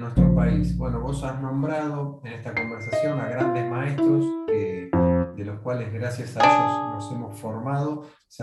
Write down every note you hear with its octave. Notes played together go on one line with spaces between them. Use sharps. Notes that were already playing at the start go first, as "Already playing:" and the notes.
A#1 C#3 F3
C7
D#5
F4
E4
A4
F2
D4 G#4